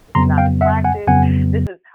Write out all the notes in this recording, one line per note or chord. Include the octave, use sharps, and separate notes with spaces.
F2 C#3 F#3 B3 A#5 C6
F5 G5
E5 F#5
F#5 G#5
F2 C#3 F#3 B3 F#5 G#5